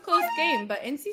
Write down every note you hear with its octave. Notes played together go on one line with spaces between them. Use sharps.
D#6
G#5
F5
A#5